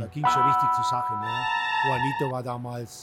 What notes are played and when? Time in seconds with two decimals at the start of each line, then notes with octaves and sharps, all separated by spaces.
0.24 F#5 B5 E6
1.24 A5 A#5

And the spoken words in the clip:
da ging es schon richtig zur Sache. Ne? Juanito war damals.